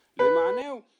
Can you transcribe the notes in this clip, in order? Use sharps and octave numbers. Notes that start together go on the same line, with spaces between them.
B4